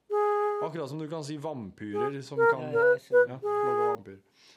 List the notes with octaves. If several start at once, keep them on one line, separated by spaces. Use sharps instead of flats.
G#4
G#4
A#4
A#4
B4
B4
G#4